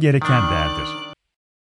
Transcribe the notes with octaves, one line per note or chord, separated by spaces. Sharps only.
D#3 D4 D5 F#6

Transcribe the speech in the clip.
gereken değerdir.